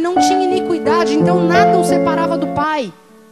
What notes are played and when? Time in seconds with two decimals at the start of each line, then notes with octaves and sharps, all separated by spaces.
0.16 D4 F#5
0.51 A3
0.85 A3
1.20 F3
1.54 A3 F5
1.89 C#4
2.23 C#4